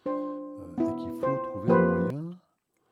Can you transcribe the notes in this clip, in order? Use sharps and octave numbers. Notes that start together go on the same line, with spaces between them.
D4 C5
B3 E4
C5
F3 A#3 G4 B4 C5